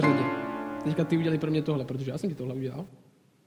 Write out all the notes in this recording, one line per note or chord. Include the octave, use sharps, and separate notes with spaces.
A2 C#4 D4 F4 C6 C7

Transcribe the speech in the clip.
řadě. Teďka ty udělali pro mě tohle, protože já jsem ti tohle udělal.